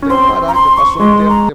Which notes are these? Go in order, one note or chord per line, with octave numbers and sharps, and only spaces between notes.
C#4
C4 C6
A#5
C6
C#6
G#3 C6
A#5